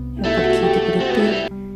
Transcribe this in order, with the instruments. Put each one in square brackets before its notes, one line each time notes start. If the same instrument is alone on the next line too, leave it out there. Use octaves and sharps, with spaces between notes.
[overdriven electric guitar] A3 [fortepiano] E4
[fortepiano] F#4
F#4
G4
[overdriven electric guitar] C4 [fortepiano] F#4
[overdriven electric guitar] B3
[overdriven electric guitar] A3 [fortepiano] E4
[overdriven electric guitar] G3